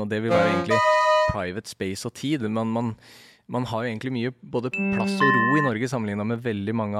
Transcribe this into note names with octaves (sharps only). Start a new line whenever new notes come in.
F3 C#4
D#5 B5
G3 E7
C6 A6 A#6